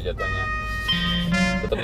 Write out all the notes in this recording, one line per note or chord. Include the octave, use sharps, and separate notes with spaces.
D#5
F3 C6
F#3 F4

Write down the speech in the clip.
jatuhnya. Tetap